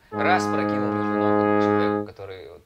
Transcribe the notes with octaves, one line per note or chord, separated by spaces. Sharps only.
G#2 G#4